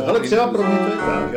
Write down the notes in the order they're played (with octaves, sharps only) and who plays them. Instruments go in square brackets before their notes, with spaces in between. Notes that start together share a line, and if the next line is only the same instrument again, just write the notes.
[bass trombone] F#3 [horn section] E4 G4
[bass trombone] D2 [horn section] F#3 A#3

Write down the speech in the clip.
eh, Hele, třeba pro mě to je tak, že